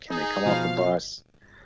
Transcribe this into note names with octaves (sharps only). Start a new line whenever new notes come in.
D#4 G#4
B2 F3 F5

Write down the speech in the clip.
Can they come off the bus